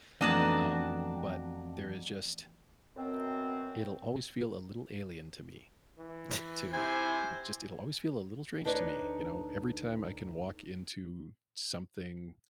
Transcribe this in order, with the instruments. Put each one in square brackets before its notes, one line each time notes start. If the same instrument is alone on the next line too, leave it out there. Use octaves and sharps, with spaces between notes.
[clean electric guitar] F2 [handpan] E3 A3 B3 [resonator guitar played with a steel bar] D4 [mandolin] D#4 F#4 A5
[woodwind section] F#2 B2 C4
[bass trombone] E3
[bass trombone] C3 [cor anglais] E4 [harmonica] C5 G#5 [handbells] G#6
[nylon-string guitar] D2 D4 D#4 B4 C#5 D5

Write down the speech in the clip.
um, but there is just it'll always feel a little alien to me. To it just it'll always feel a little strange to me. You know, every time I can walk into something